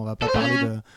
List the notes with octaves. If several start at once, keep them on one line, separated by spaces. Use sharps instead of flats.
A4
C5
A3
C#4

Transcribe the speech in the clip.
On va pas parler de,